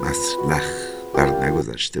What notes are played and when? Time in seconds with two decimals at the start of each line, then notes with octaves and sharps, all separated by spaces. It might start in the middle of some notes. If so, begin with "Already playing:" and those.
Already playing: G#3 C4 F4 B4
0.38 F#4
1.14 A#3 D4 F4 G4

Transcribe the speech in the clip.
مسلخ بر نگذشته